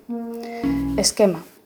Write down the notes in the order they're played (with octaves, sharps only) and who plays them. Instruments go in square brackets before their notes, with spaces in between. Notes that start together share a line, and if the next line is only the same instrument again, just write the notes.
[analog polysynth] A#3
[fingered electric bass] B1 E3 C#4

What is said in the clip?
Esquema.